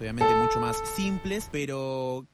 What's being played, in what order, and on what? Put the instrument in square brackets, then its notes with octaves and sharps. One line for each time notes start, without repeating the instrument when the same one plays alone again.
[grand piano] A4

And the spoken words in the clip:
obviamente mucho más simples, pero